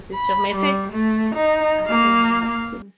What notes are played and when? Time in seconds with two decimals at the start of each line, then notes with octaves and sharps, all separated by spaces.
0.14 B5
0.56 G3
0.92 A3
1.35 D#4
1.86 A#3 F5